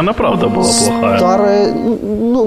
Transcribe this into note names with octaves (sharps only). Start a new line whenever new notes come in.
A#3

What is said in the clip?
она правда была плохая. Старая, ну,